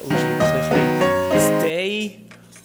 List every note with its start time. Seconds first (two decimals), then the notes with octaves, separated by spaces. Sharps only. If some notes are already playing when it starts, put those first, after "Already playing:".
0.10 D#3 F#3 B3
0.40 D#2 D#5
0.71 D#3 F#3 B3
1.00 F#2 C#5
1.31 D#3 G#3 C4 D#4